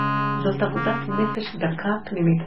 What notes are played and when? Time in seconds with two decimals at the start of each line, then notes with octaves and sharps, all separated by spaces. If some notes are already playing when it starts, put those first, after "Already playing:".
Already playing: C#3 G#3
0.75 A#3
1.09 G#3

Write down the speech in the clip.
זאת עבודת נפש דקה פנימית.